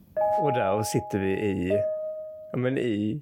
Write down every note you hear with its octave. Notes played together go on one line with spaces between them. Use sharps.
D#5 G#5
D#5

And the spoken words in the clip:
Och där sitter vi i, ja, men i